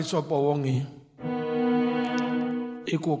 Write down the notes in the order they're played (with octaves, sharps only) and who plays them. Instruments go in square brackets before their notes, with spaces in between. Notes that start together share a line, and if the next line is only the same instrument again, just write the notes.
[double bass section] D#3 [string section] B3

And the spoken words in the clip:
sapa wonge iku